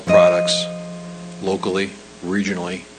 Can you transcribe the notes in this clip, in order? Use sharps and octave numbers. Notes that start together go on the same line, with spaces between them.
F3 D#5